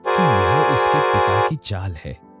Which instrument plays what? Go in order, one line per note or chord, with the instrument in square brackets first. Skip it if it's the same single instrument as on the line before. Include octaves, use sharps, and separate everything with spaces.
[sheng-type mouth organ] F#4 G#4 A#4 C5 D5 G#5